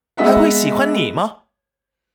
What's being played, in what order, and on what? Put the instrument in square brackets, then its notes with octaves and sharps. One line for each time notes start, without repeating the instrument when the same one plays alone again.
[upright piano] G#3 B3 D#5 E5 F#5